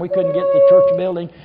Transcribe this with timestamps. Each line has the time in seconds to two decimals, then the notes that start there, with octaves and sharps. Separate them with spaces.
0.11 C#5